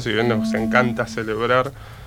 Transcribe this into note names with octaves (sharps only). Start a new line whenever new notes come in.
A3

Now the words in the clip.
Si bien nos encanta celebrar